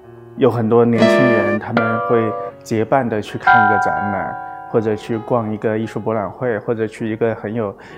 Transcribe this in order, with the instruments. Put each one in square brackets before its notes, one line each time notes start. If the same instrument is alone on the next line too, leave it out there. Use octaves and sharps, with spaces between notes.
[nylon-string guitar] G#3 A#3 E5 [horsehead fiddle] F4 D5
[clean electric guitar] B4 D5 F5
[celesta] F#5 G5 B5 F6 G6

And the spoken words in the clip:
有很多年轻人他们会结伴的去看一个展览。或者去逛一个艺术博览会，或者去一个很有，